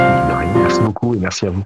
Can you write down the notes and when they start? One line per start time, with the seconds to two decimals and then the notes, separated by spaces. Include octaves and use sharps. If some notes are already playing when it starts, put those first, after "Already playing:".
Already playing: C2 C3 F3 C4 F4 F5
0.54 C2 C3 F3 C4 F4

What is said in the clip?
De rien, merci beaucoup et merci à vous.